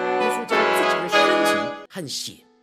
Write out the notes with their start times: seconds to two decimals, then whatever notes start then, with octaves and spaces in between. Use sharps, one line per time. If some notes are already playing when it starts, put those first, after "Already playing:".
Already playing: B2 F#3 B3 D4
0.19 B4
0.49 F#2 E3 G#3 C#4 E4 A4
0.81 G#4
1.11 E3 G#3 D4 G#4
1.43 G#4